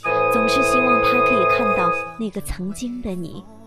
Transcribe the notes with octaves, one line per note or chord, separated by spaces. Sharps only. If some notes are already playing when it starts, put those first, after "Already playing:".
A2 E3 C5 G#5 D#6